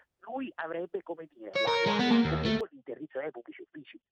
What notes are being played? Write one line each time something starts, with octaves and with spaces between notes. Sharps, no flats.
C#5
A#4
G#3
B3
A#3
D#2
A3